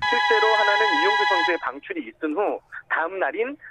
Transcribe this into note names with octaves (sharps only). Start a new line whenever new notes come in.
G#5 B5